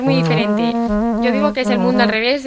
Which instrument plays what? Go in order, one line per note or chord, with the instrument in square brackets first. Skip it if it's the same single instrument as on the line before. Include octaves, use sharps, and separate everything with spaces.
[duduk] D#3
E3
D#3
A#3
G#3
A#3
A#3
G#3
A#3
G#3
A#3
G#3
G#3
F#3
G#3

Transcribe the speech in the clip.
muy diferente. Yo digo que es el mundo al revés